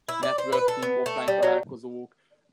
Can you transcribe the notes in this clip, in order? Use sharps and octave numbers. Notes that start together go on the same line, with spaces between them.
E4
D5
C5
B4
A4
B3
A3
G3
F#3